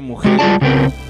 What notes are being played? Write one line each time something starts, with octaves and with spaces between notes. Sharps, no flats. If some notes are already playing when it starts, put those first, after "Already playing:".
G#3 F#4
G3 G#3 F4 D5 A5
C#3 B3 C4 A#4